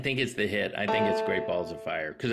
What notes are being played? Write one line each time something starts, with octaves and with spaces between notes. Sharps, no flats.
A3